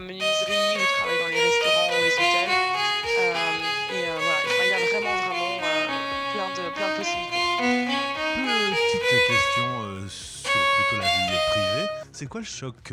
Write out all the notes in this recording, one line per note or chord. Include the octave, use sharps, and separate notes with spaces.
D#5
D#5
C#5
B4
A#4
D#5
B4
F4
F#4
G#4
A#4
G#4
G#4
B4
C#5
B4
A#4
F#4
F4
D#4
C#4
D#4
F4
F4
B3
C#4
D#4
G#4
A#4
B4
C#5
C#5
F5
D#5